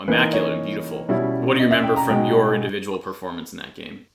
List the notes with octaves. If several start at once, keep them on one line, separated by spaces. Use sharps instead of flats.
E3 A#3 D#4 B4
C#5
B2 G3 C#4 E4
D#5
E5
G5
A#5
B2 G#3 D#4 G5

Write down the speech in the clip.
immaculate and beautiful. What do you remember from your individual performance in that game?